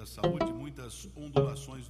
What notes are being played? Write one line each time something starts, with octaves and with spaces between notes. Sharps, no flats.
F3
E4
C#3